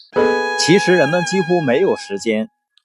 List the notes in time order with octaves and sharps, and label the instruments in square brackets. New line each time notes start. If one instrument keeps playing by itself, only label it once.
[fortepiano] B3 [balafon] G#4 A4 D#5 [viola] G#5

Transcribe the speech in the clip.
其实人们几乎没有时间